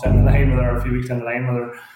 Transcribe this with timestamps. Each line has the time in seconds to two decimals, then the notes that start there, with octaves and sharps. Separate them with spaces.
0.06 G1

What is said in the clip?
down the line, whether a few weeks down the line, whether